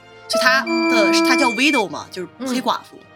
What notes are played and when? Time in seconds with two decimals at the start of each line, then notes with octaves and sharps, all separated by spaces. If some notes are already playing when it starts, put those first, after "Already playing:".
0.33 E5
0.66 E4 D7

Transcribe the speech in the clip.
所以他的他叫 Widow 嘛，就是黑寡妇。